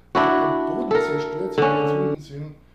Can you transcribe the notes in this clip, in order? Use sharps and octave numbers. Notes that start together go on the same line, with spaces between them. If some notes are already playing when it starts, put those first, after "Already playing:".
D4 E4 F#4
A4 A#4
D3 C#4